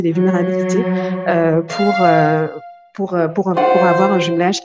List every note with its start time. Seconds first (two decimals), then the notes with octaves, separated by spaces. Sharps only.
0.11 F#3
1.69 F5
3.57 F4 C5 F#5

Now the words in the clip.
et les vulnérabilités euh, pour, euh, pour, euh, pour, pour avoir un jumelage